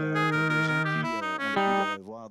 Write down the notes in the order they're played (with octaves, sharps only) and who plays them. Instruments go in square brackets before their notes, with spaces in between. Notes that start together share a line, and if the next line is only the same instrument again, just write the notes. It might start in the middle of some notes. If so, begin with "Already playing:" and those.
Already playing: [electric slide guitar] D#3
[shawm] G#4
A#4
A#4
A#4
G4
E4
D#4
C#4
[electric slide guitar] G3 [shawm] D#4